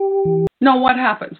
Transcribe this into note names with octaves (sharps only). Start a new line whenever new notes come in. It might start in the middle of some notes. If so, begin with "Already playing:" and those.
Already playing: G4
E3